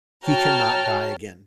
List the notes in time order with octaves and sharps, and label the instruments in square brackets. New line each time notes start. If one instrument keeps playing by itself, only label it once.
[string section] F#4 C#5 G5 A5 A#5 F6